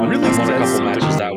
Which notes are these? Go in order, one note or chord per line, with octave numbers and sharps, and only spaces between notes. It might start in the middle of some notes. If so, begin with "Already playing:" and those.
Already playing: A#2 F3 A#3
A#2 F3 C4
G4
C3 D#3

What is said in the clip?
won, really I've won a couple matches that